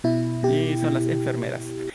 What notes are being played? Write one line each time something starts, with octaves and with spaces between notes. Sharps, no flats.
B2 E4
B2 G4
B2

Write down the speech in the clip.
Y son las enfermeras.